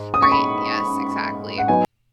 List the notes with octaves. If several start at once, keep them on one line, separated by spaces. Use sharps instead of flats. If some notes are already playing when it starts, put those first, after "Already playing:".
Already playing: G#2
D#6
C#6
B5
F#5
F#3 B3 D#4 G#5